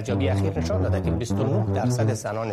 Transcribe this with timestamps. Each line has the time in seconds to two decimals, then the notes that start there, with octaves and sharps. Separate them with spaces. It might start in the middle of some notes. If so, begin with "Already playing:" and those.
0.09 G2
0.20 F#2
0.31 G2
0.56 E2
0.72 F#2
0.88 F#2
1.04 E2
1.30 G2
1.40 A2
1.51 A2
1.67 G2
1.83 B2
1.99 A2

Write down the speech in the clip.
جابی اخیر نشان داده که 29 درصد زنان